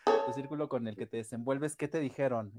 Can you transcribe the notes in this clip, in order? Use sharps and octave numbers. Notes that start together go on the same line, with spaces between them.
G#4 A4 C#5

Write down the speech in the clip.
tu círculo con el que te desenvuelves, ¿qué te dijeron?